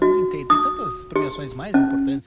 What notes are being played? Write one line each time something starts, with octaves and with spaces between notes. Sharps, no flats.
F#4
D#6
G4
C#4